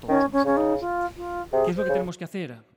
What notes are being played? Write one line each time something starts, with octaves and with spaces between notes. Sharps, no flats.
D#3 C#4
C#4
C#3 C#4
D#4
F4
F4
C3 G#4
C5
C#3